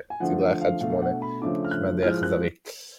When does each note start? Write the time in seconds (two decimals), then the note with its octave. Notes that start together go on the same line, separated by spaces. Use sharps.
0.10 G#5
0.20 D3 F3 A3 D4 F#5
0.41 F#5
0.61 F5
0.80 B2 A3 D4 F5
1.02 F#5
1.22 B5
1.42 C#3 F3 A3 D4 D6
1.65 F6
1.71 F#6
2.03 A2 F3 G#3 F6
2.23 F#6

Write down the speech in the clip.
סדרה 1-8, נשמע די אכזרי.